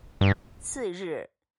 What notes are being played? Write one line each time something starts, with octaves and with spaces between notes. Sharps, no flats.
G2